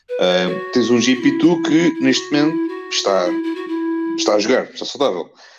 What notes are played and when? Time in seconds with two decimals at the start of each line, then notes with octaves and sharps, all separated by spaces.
0.09 B4
0.27 C#5
0.46 F#4
1.13 F#4
1.21 E4
1.95 E4
2.13 F#4
2.31 E4
2.68 F#4
3.05 F#4
3.25 E4
3.43 E4
3.55 F#4
3.68 E4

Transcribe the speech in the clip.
uh, tens um GP2 que neste momento está, está a jogar, está saudável.